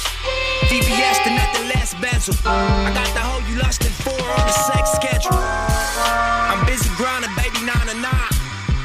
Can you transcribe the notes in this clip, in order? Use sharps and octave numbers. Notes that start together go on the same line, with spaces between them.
C5
G4 G#4
G3 A3 F4 A5 E6 F6
C#4 D#5
B3 F4 F#4
A3 C#4 C5
A#3 A#4 D5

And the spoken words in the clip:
DBS to nothing less bezel. I got the whole you lusting for on the sex schedule. I'm busy grinding, baby, nine to nine.